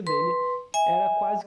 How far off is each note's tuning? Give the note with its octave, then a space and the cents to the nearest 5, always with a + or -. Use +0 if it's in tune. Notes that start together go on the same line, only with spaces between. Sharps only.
B4 +0 C6 +0
E5 -30 G#5 -10